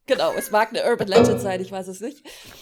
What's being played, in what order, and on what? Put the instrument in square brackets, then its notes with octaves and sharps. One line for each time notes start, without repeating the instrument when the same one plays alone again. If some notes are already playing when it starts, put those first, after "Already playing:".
[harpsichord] G#2 B2 F#3 A#3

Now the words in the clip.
Genau, es mag eine Urban Legend sein, ich weiß es nicht.